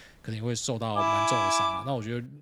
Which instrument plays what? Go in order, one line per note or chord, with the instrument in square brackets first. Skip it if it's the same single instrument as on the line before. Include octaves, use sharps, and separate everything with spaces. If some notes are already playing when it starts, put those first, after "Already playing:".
[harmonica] E4 G#5 D6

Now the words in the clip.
可能也会受到蛮重的伤啊。那我觉得